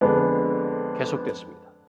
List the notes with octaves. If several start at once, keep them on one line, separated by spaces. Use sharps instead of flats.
F2 D3 G#3 B3 D4